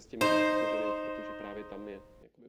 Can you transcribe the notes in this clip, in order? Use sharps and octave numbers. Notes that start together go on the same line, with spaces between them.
D#4 C5